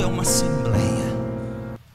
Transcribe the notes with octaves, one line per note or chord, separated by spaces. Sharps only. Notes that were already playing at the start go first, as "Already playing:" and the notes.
Already playing: B1 A2 E3 A#3
A#3 C4
B1 A2 E3 A#3 C4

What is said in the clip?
é uma assembleia